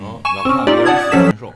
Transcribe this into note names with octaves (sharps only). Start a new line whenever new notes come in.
G#5 C#6 E7
C4 C#4
D#4 F4 G4 D5
D5 F#5 A5 D#6 G#6
F3 F#3 C#4 A4 B6 E7